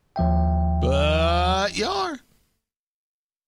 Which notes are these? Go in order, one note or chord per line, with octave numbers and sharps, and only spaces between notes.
D#2 F3 E5 G5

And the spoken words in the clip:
But you are.